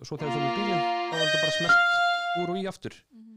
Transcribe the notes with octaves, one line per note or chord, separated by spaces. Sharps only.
A#3 F4
D#5 G6 A#6
F5 F6